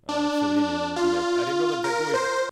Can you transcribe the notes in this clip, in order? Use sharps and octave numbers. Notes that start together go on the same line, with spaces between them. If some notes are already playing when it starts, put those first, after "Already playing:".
D4
F4
A#4
C5